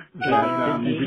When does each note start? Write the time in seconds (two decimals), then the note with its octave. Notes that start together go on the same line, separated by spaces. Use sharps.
0.21 F#5
0.32 G#4
0.42 E4